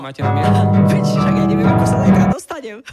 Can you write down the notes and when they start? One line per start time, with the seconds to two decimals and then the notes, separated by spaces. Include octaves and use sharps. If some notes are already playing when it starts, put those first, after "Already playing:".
0.21 G#2 C#3 D4 F#4
0.43 G#2 D#3 G3 B3
0.73 B2 D3 D#3 G3 A3
1.15 E2 D6 E6
1.63 B1 F#2 A2 C#3 G3
2.05 A#1 D#2 B2 F#3 G3